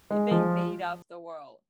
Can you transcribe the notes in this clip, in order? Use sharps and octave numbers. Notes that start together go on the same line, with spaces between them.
G#3
F3